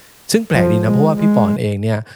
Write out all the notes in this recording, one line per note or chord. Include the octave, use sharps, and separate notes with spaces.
F3
G#3
G#3